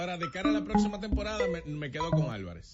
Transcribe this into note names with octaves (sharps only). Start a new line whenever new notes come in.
E6
D4
G#3
C2
B4
B5
D#3